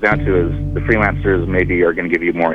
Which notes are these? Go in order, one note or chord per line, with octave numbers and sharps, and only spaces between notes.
F#1 D3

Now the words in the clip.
down to is the freelancers maybe are going to give you more